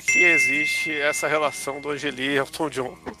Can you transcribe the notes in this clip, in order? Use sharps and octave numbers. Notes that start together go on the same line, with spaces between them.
C7 E7